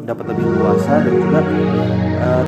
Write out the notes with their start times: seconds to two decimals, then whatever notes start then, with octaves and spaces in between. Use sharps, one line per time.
0.16 F#2 D#3 G#3 F#4 A#4
0.57 G#2 F#3 A#3 G#4 C#5
0.97 F#2 D#3 F#3 F#4 A#4
1.38 A#2 F#3 A#3 D#4 G#4
1.79 F#2 D#3 F#3 D#4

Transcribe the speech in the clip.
dapat lebih luasa dan juga uh,